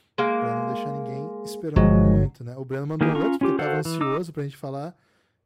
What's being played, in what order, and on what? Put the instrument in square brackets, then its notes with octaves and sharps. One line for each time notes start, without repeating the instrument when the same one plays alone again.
[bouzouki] G#3 A#3
[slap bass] G1 [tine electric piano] F3 G#3 [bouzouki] F#3
[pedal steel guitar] D#3 A#3 D#4 G4 G#4
C#4 F4 A#5 C#6
C#4 F4 G4
F#4 A4 C5 F5 F#5
E3
D#4 D6 E6